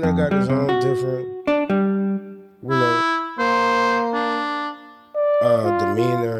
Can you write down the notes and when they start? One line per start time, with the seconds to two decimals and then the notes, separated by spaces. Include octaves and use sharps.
0.03 F2
0.31 G3
0.50 C3
0.69 F#4
1.47 D4
1.70 G3
2.70 E4
3.39 A#3 C5
4.14 D4
5.16 D5
5.65 F4
5.98 F4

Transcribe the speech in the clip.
that got his own different, you know, uh, demeanor